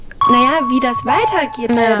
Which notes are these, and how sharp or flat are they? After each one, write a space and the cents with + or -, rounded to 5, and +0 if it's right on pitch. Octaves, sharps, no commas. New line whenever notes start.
C#6 +5
A5 -25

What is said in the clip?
naja, wie das weitergeht. Ja.